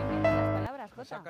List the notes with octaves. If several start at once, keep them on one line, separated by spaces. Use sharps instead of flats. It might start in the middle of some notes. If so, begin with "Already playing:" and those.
Already playing: G#1
G#2
E5
G#1